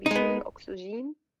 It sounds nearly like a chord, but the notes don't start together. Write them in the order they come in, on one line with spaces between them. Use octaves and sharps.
D#4 G#3 B3